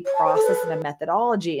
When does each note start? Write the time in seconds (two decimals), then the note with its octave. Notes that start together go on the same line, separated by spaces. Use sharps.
0.05 C#5
0.15 A5
0.24 C5
0.34 A4
0.44 B4